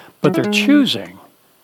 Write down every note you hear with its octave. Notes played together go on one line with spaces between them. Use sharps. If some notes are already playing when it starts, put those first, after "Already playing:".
F#3
E4
G#3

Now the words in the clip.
but they're choosing